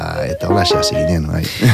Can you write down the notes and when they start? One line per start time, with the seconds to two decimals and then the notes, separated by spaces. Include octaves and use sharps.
0.15 C5
0.26 C#5
0.38 D#5
0.50 F4 F5
0.71 G#4 D#5
0.93 D#5